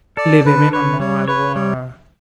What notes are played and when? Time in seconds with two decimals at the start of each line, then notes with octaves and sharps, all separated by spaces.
0.17 A4 D5
0.45 D3 B4
0.73 B4 C#5
1.00 G3 C#5
1.28 B4 C#5
1.55 G3 C#5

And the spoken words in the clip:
le deben o no algo a,